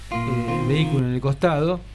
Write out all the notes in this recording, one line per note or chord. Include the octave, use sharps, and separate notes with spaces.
A#2 A#3 F4
D#3 C4 F4
D#3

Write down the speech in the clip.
eh, el vehículo en el costado.